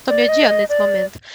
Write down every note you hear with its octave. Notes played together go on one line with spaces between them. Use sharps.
D5
D#5
D5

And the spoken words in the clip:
tô me odiando nesse momento,